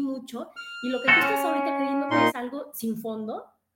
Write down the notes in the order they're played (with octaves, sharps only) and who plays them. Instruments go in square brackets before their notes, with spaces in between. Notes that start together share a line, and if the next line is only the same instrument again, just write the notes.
[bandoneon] F6
[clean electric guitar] C4 F#4 A4
C#4
[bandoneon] A#2 D#4 C6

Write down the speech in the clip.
mucho y lo que tú estás ahorita creyendo que es algo sin fondo,